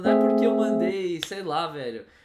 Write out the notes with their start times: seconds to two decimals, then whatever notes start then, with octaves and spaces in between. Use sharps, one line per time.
0.05 A3 C4 G#4 E5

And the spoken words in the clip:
Não é porque eu mandei, sei lá, velho,